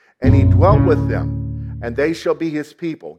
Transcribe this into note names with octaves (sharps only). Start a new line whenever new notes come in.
A#1 F#2 A#2 C4
D2 A2 C#3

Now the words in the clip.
and he dwelt with them, and they shall be his people.